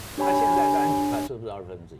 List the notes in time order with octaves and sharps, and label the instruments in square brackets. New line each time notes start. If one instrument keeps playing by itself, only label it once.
[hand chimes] D4 G4 C#5 G#5 B5